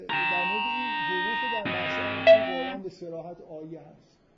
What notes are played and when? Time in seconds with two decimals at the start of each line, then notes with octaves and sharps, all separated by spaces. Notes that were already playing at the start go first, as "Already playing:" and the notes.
0.10 G5 A#5
1.66 C4 D#5
2.27 E5